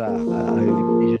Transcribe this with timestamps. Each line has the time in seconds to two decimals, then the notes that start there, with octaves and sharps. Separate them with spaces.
0.07 A#3
0.27 F3
0.48 A#3
0.68 F3
0.88 A#3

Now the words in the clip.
a, Elimination